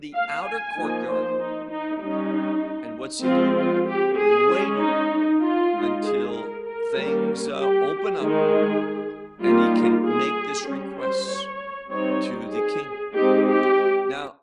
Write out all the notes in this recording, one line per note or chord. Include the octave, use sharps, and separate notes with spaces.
F5
G#5
F3 A#3 D#4
C5
D#4
D#4
G3 C#4 D#4
F3 G#3 C4 F4
F4
G4
G#4
G#3 C#4
D#4
F4
G#3 D#4
G#4
A#4
A#4
G3 A#3 C#4
G4
D#3 G#3 D#4 G#4
G3 A#3 D#4 F4
G#4
G3 C#4
C5
C#5
G3 C4 D#4 C#5
G#4
G#3 C4 D#4 G4
G4